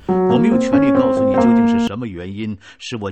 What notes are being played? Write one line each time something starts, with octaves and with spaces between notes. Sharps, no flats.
F#3
A#3
C4
C#4
C4
C4
C4
A#3